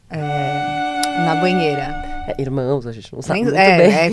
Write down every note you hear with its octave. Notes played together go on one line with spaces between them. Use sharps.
D4 F#5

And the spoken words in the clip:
É na banheira. É, irmãos, a gente não sabe muito é, bem.